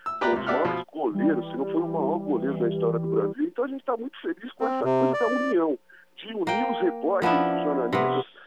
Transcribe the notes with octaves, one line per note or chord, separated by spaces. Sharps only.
E6
G4 B4 D5 A#5 D6 F#6
C#2 C3
D4 G4 D5 E5 F#5 F6
B2 F3
E3 G3
C4
C3
D5
A#3 G5
F3 B3 D4 E4
C3 B3